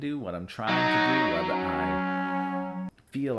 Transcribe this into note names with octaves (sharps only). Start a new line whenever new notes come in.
F#3 D#4
C#4